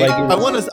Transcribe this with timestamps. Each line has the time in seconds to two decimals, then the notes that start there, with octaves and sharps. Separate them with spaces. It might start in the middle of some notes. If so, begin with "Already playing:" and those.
0.07 C4 D#5 G#5 C#6 F6
0.18 C#4
0.28 C#4
0.37 D#4
0.48 F#4